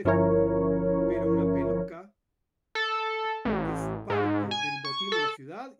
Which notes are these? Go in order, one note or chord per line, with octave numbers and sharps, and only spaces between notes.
G1 F3 C#4 E4 A#4 C#5
A4
A1
G#2
G#5
C#6
A4